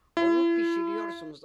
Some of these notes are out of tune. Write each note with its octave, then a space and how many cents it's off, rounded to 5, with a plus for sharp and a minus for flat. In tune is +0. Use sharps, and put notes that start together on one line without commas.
E4 +35